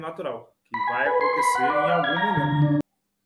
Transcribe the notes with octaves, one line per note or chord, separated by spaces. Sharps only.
B5
G#5
B4
C6
B5
F#5
D5
F5
G#6
A#5
D3
D4